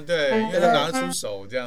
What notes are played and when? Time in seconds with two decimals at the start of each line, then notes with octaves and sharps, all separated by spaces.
0.31 A3
0.62 A#3
0.94 C4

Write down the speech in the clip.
对，因为她拿得出手这样。